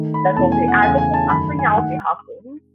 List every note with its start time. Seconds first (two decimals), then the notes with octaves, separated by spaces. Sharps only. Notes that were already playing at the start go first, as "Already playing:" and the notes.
Already playing: D#3 A3 D#4
0.14 B5
0.36 E2 B2 A3 C#4 E4 A5
0.52 G#5
0.68 F#5
0.83 E2 C#3 E3 A3 G#5
0.98 G#5
1.14 A5
1.29 F#2 D#3 A3 B5
1.59 G#5
1.75 D#3 A3 F#5